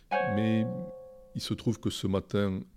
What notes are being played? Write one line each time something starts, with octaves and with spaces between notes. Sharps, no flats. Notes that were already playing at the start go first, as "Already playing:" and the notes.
C5 C#5 F#5 G#5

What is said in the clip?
mais il se trouve que ce matin,